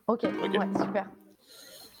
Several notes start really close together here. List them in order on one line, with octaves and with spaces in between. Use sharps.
D#4 G#3 F#4 A#4 G3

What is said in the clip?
Ok. Ok. Ouais, super.